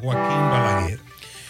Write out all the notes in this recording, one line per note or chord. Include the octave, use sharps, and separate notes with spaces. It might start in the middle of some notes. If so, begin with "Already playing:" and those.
E3 G3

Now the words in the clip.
Joaquín Balaguer.